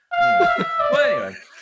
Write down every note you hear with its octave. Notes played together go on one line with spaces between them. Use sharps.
F5
E5
D5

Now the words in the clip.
Anyway, well, anyway,